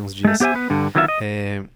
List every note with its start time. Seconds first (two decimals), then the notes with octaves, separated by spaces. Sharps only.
0.25 G#3 A3
0.40 B3 G4 C5 E5 G#5
0.54 B3 B4
0.70 G2 D3
0.95 D3 D#3 F#3 B3 F4 E5
1.08 D#5